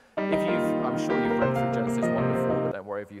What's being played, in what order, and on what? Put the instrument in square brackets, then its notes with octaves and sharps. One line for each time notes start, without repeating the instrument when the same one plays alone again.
[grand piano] G3 D#4
G3 D#4
A#3 F4
D#3
D#3
D#3
A#3 G4
A#3
A#4
C3 C5
A#3 F5
A#3
A#3
F3 D#5
C3 C5
C3 C4
C3 D#4